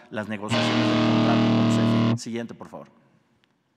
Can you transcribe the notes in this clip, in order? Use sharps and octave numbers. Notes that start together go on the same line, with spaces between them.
A#2 D#4